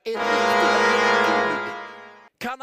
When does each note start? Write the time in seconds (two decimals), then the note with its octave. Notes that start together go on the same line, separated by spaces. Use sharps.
0.16 A2 G#3 A#3 F4 A#4 B4